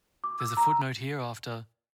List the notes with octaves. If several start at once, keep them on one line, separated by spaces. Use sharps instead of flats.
D6
E6
A#5